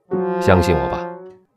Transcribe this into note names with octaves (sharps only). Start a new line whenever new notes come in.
F3 F#3 F#4